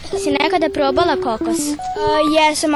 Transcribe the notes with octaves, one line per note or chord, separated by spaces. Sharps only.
G4
F#4
E4
D4
F#5
G#4
D6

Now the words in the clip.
Si nekada probala kokos? Jesam,